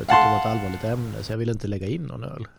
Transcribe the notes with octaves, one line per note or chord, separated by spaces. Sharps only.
F5 F#5 A5 C6